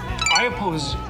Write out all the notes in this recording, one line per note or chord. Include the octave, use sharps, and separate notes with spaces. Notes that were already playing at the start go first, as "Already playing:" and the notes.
B5 E6 F#6 D7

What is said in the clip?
I oppose